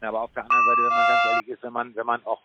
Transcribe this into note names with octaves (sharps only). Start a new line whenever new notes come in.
D6 E7
F5